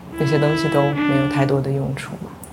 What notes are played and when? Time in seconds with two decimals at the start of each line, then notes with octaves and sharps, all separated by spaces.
0.15 E4
0.95 D4